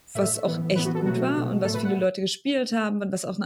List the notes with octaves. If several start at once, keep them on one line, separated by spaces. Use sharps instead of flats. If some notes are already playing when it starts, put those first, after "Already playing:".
A2 A3 E5
A2 E3 B3
A2 E3 B3 B4
F#4
A4
B2 F#3 A3 F#4
B2 F#3 A3
A2 A3 A4
B4
F#5